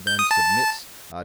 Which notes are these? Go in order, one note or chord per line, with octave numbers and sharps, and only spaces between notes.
G6
D#6
A5